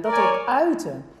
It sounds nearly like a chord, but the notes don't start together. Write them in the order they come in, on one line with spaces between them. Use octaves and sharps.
A#4 D5 G#5 C#5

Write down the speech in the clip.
dat ook uiten.